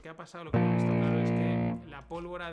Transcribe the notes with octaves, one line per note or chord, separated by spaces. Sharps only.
A#2 F3